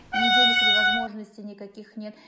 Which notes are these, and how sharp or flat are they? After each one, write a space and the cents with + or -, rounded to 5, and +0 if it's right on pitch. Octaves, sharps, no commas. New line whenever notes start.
F#5 +0